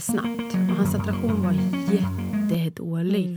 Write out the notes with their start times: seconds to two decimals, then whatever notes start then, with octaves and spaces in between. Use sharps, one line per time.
0.09 A#3
0.24 A#3
0.39 A#3
0.54 F#3
0.68 A#3
0.84 F#2
0.98 F#2
1.13 A#3
1.28 F#2
1.43 F#3
1.58 A#3
1.73 C#4
1.88 F#3
2.03 F#2
2.18 A#3
2.33 G#3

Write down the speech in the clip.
snabbt. Och hans saturation var jättedålig.